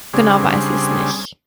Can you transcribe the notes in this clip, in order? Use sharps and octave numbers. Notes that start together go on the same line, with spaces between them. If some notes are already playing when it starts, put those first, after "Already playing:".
C#3 G3 C4 D4 G#4